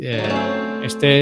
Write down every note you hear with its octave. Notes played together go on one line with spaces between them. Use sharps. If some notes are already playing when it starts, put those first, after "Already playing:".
D4
F#3
A3
C#4
C4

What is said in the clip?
eh, este